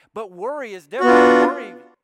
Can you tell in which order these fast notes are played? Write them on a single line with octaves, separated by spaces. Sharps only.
F#4 B3 F4 D4